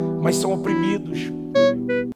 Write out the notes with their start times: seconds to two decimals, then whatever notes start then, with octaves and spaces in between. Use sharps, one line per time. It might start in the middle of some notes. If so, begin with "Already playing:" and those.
Already playing: E3 G3 B3
0.21 E3 G3 B3
0.66 E3 B3 D4 E4 F#4
1.10 E3 B3 D4 F#4
1.55 B2 G3 B3 E4 G4 C#5
1.89 B4